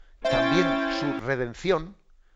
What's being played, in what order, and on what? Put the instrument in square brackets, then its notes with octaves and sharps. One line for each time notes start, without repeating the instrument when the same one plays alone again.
[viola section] C#4 E4 [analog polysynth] C5 G5 A6 [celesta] E5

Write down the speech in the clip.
también su redención